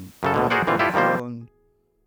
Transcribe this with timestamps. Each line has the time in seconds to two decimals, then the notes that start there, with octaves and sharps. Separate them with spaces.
0.23 F#2 C#3 A4
0.34 D2 B2 D3
0.50 F#4 G#4 A#4 C5 D5 F#5
0.67 D3 E3 C4 F4
0.79 E4 F4 G4 A4
0.94 D#3 F3 G3 A#3 C5